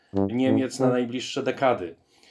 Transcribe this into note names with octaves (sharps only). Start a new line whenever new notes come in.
G2
A2
C3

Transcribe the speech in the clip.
Niemiec na najbliższe dekady.